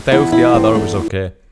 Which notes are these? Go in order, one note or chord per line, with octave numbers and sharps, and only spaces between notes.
E2 E4
E4
E2 C4
A3